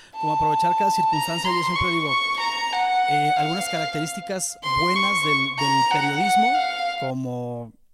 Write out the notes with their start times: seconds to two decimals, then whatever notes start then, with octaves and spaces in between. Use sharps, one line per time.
0.16 A5
1.12 A#5
1.44 C6
1.76 C#6
2.09 C#6
2.40 A#5
2.72 F#5
3.36 F5
4.64 C6
4.95 C#6
5.58 A#5
5.91 F#5
6.23 F#5
6.55 F5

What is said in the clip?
como aprovechar cada circunstancia. Yo siempre digo, eh, algunas características buenas del, periodismo, como